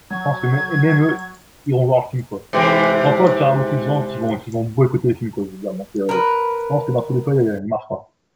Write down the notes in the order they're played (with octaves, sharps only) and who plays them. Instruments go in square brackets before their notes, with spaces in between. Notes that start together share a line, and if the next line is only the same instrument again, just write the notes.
[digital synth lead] F#3 [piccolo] G#6
[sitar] G#2 C3 E3
[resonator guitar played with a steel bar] A#4 B4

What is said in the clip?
je pense que même, même eux iront voir le film quoi. Je crois pas qu'il y aura beaucoup de gens qui vont qui vont boycotter le film quoi je veux dire. Donc euh, je pense que dans tous les cas il marche pas